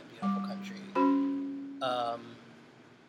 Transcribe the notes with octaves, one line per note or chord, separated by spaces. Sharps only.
G3 D6
C#4 F#4 C5 B5